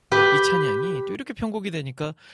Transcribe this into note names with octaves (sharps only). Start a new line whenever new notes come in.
G4 B4